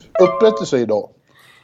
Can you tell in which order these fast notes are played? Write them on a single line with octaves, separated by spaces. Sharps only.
E5 C#5 D6 C6